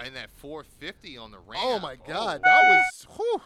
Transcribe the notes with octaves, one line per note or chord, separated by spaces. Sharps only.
F#5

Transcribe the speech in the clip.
and that 450 on the ramp. oh my god, that was whew.